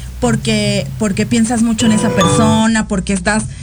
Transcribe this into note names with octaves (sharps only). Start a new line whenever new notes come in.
A#2 F3 B4 F#7
G2 D3 G#5 D6